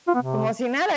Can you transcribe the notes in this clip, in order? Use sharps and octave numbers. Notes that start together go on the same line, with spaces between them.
F4
B3
C3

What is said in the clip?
como si nada.